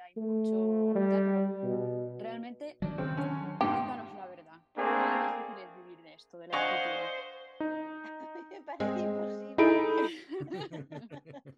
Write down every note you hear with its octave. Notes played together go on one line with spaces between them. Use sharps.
A3
G3
B2
D#3 F#3 D4
C#3 C4
D3 C#4
F2 G#2 G4
A3 A#3 C4 D4 G#4
D4 C5 D#5 F5 F#5 G#5 C#6
D#4
G#3 C4
D#4 E4 G#4 A4 B5 D7